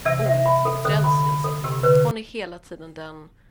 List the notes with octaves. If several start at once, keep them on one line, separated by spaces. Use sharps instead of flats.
C3 E3 E5
E5
B5
A4
D3 A4
B5
B5
A4
C3 G4
D3 B4